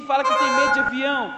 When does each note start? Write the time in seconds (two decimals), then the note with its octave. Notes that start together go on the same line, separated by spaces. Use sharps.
0.24 C5
0.29 D#5
0.35 C5